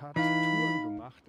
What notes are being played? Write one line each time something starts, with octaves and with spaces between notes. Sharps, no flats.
E3 D#4 F5 B5